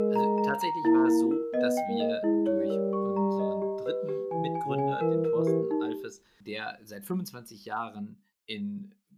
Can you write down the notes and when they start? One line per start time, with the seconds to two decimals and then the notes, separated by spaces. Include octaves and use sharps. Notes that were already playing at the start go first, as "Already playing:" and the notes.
Already playing: G#3 A#4
0.16 A#5
0.38 A#5
0.61 A#5
0.84 A#3 E4
1.07 E4
1.31 A#4
1.54 B3 D#5
1.77 G5
1.89 A#3
2.00 D#5
2.23 G#3 E4
2.46 C#5
2.58 G3
2.70 A#4
2.93 C#6
3.16 A#5
3.39 D#5
3.62 G4
3.86 B4
4.09 G4
4.31 E3 G#5
4.55 G#5
4.66 C#3
4.78 G#5
5.01 E3 A#4
5.24 A#4
5.35 E3
5.47 G4
5.71 D#4